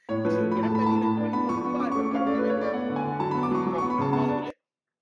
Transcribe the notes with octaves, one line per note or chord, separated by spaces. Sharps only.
A2 C#5
F3 B4
A3
A2 B5
A5
A3 B5
B5
A2 A5
A2
D4
B3 B5
F3 C#6
B3
C#4 D6
C#6
A3
C#6
C#4 F5
A3 D5
A3 B4
C#5
A3 D5
B3 F#5
D3
G#5
D3
F#3 A5
B3 B5
D6
F#3 C#6
F#3 C#6
B3 C#6
B5
C#3 A5
B3 A5
D4